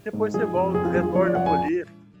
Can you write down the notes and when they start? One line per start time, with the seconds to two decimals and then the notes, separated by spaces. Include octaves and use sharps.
0.13 G#2
0.34 F3 G#4
0.54 F2
0.74 F2 G#4
0.85 F4
0.94 F3 G#4
1.15 F3 C#5
1.25 D5
1.35 F2 F#5
1.46 G#5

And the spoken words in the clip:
Depois você volta, retorna a colher,